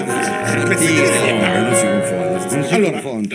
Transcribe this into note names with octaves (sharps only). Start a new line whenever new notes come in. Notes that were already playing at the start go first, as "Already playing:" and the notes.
Already playing: F#4 A#4
C4
G#3
A#2
A#2
C#4
A#2
A#4 C#5
G#3
F3 C#5 F5
C#4
D#5 F#5
A#2
C#4 C#5 F5
C#3
A#3
F#3
C#4
C#3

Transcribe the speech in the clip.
Non si confonda, non si confonda. Non si Allora, confonda.